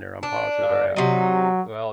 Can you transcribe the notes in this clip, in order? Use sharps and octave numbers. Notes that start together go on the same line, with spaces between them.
D4
C3 F#3 D#4